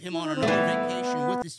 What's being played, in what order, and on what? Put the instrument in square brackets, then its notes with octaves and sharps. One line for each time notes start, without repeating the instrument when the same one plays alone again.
[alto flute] E4
D#4
C4
[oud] A3
[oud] E3 G3 [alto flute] B3